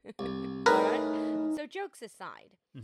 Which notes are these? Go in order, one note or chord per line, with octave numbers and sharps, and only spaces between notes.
C2
A2 A3 D#4 G#4 A#4 B4